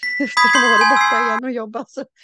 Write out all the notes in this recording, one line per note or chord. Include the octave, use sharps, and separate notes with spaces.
B6
B5 D#6 G#6 B6
C6 G6 G#6 C7
G#5 G6
E6 C7